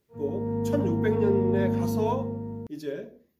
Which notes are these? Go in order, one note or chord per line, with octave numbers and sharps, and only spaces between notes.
G#1 A#3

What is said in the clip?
또 1600년에 가서 이제